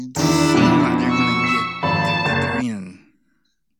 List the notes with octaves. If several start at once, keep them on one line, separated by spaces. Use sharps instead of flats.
E2 D#3 D4 E4
F2 B2
C#6 E6
B6
G#1 F2 A5 B5
F#1